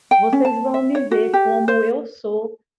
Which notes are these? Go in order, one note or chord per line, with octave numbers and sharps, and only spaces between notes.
G5
C#4
A5
E5
C#5
F#4
G4
C5